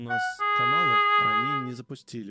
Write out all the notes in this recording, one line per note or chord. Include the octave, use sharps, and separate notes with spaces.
F#5
G#4